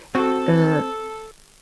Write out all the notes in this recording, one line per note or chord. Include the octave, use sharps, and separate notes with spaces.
C4 F#4 A4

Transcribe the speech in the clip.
E,